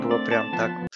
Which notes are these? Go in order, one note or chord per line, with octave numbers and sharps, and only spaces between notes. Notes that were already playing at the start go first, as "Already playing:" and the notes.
Already playing: D3 A3 C4
D5
A5
F3 B3 A5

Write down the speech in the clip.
было прям так вот.